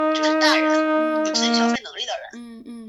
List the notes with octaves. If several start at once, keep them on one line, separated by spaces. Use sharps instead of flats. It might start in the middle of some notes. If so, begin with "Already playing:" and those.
Already playing: D#4
A#3